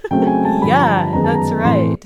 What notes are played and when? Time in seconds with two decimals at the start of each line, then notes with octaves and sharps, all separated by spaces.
0.11 C#3 F#3 A3 C4 G5
0.27 G#5
0.45 A5
0.62 G2 D3 F3 B5
0.79 A#5
0.96 A5
1.13 F#2 D#3 G#3 B3 A#5
1.24 A5
1.35 A#5
1.65 A2 E3 A3 C4 C6